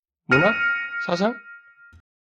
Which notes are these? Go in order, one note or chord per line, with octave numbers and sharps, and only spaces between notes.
F6 A#6 C#7 D#7